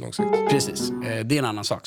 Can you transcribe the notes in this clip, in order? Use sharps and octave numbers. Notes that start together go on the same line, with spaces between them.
G3 G#4
A4
C#2 G#4
B2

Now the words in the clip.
lång sikt. Precis, eh, det är en annan sak.